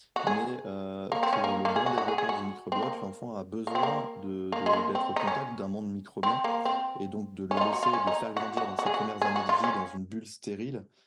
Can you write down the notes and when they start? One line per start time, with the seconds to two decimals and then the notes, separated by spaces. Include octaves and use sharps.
0.16 F#4
0.27 G#4
1.12 A#3
1.23 C4
1.33 C#4
1.44 A#3
1.65 A#3
1.76 G#4
1.86 F#4
1.98 F#4
2.08 G#4
2.18 G#4
2.29 F#4
2.72 C4
2.83 A#3
3.67 A#3
3.75 C4
3.83 A#3
4.52 A#3
4.66 G#3
4.73 A#3
4.95 C4
5.16 D#4
5.27 C#4
6.23 C4
6.44 A#3
6.65 C4
7.51 C#4
7.57 F4
7.61 D#4
7.73 F#4
7.83 F4
7.93 C#4
8.07 D#4
8.37 F#4
8.57 F#4
8.79 F#4
8.86 G#4
8.94 F#4
9.22 G#4
9.36 F#4
9.49 F4
9.64 C#4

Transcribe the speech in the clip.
mais euh, pour le bon développement du microbiote, l'enfant a besoin de d'être au contact d'un monde microbien et donc de le laisser, de le faire grandir dans ses premières années de vie dans une bulle stérile,